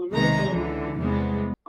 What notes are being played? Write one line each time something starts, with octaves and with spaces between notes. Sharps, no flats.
B1 C3 D#3 G#3 D#4 A#5
C#2 D3 E3
E2 C3 G3 G#3 B3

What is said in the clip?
the main thing is